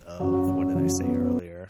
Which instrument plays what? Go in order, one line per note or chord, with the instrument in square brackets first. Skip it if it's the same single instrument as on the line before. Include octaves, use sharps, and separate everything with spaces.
[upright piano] F#2 F#4
F#2
F#3
B3